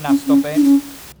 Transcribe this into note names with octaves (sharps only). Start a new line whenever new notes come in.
C#4
C#4
D4
C#4